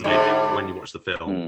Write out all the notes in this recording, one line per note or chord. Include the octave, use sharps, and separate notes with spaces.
G#2 D3 G3